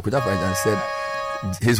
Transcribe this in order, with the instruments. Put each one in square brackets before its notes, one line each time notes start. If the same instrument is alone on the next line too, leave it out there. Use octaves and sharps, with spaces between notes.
[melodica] C#5 D#5 G#5